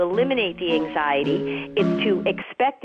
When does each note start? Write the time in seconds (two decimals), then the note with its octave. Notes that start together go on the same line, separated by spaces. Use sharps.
0.13 F3 A#3 F4 C#5
0.69 A#3 D#4 C#5
1.24 D#3 C#4 G#4 C#5
1.78 F3 G#3 C#4 F4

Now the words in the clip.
eliminate the anxiety, it's to expect